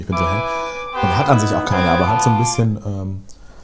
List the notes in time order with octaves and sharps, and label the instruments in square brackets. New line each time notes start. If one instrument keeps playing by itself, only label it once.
[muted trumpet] E4 [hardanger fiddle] B4 G#5 [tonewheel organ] D6
[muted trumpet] B3 [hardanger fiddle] G4 C5
[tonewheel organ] D#4 [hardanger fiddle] E4
[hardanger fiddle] C4 D6 [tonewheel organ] C5 G#6
[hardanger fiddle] F4 [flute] A5 [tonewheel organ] D6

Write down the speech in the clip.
Ich bin so, hä? Und hat an sich auch keine, aber hat so ein bisschen, ähm,